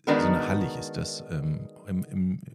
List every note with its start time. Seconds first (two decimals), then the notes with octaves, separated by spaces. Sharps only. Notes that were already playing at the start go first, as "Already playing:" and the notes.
0.07 D#3 G#3 B3 D4 F#4 A#4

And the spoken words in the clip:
so eine Hallig ist das ähm, im, im,